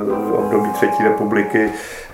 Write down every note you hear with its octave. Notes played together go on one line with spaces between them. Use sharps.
B3 C4 A#4 G5
C4 F#4 G#5
C#4 D5 G#5
F#3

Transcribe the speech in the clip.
období třetí republiky,